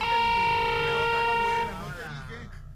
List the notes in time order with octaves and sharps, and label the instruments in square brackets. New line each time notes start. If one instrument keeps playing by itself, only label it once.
[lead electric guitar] A4 A#4